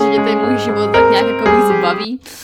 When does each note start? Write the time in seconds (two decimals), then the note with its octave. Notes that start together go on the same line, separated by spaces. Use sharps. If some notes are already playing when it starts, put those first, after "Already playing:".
Already playing: C#3 C#4 G#4
0.18 G#3
0.43 G#2
0.69 G#2
0.94 C4 A#4
1.20 C4
1.46 G3 G#4
1.70 G4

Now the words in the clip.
že mě ten můj život tak nějak jako víc baví